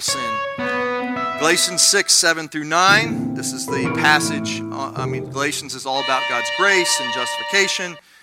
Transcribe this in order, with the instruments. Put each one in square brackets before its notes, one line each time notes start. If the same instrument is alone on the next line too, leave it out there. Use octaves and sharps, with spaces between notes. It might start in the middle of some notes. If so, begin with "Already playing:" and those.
[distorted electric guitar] C#5
B3
E5
[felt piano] E2 A#2 D3 E3
C4
A#1 C3 F#3 A4 A#4 B5
E3 B3 C#6 F6 D7
A2 E4
F1 G4
[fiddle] D5 A#5